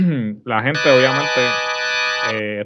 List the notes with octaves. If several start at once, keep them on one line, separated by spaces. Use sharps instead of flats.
B4 D#5 G#5 A5 D6 F#6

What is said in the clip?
la gente obviamente eh,